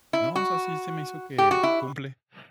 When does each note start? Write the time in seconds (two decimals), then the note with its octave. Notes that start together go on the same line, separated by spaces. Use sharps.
0.13 E4
0.35 F#4
1.38 G4
1.51 F#4
1.63 E4